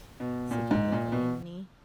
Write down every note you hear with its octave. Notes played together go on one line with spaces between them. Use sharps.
B2
A#2
G#2
A#2
B2